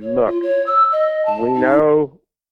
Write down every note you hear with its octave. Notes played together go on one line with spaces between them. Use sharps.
C#5
F4
C#5
E6
D#5
A5
D#4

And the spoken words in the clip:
look, we know